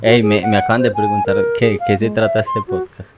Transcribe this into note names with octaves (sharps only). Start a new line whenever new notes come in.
F#4
G#4
F#5
C5
G#5
A#4
G#4
F5
G#3
E5
C6
F#4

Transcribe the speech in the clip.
Ey, me, me acaban de preguntar ¿qué, qué se trata este podcast.